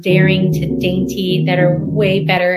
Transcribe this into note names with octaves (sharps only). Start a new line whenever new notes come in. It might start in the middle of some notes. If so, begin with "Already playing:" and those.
D#3 F#3
F#2
D#3 F#3
C#2
C3 F#3 A#3
C#2
C3 F#3 A#3
C3
D#3 A#3 D#4
C3
D#3 A#3 D#4
F#1
F#2 D#3 F#3
F#1
D#3 F#3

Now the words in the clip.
daring to dainty that are way better